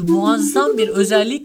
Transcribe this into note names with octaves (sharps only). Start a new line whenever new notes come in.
E4
D4
G4
A4
A4
G4
G4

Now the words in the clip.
muazzam bir özelliği